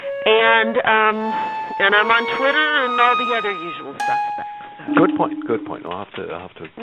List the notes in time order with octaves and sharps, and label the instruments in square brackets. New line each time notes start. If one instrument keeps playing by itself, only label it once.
[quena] C#5
[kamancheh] A5
A#4 C#6
D#6
[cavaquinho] G#5
[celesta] D4 D#4